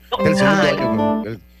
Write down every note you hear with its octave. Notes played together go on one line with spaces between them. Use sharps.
G3 C5
D5
D5
A3 E4
D4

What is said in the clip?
Este es el segundo Ay. año que él,